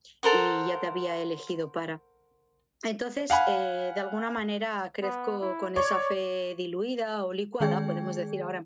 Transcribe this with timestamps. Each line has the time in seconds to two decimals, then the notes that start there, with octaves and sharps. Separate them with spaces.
0.23 A4 A#4 C5 F#5
3.30 F5 F#5 G#5 B5
5.03 B3
5.42 E4
5.76 C#5 D5
7.60 D#3 G#3 G#4 G5 G#6